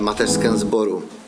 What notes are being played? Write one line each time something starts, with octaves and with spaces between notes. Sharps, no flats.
C4
G#2 E3 G#3 B3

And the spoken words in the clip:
mateřském sboru.